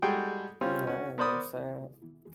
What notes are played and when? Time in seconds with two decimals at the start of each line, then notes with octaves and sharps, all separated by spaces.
0.02 G3 G#3 F#4 G#4 A4 G5
0.61 G3 C4 C#4 F4
0.87 C#4 F#4
1.18 B3 A#4 C5 D5 B5 D#6